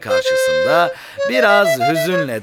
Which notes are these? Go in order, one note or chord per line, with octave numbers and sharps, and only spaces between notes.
C5
C5
C#5
D#5
E5
E5
F5
E5
C#5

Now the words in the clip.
karşısında biraz hüzünle